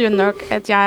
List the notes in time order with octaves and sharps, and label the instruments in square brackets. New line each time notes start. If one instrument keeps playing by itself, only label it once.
[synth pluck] G4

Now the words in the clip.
jo nok, at jeg